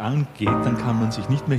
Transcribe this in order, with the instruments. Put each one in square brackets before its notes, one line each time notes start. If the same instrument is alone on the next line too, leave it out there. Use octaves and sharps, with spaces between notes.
[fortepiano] A1 D#4 D#6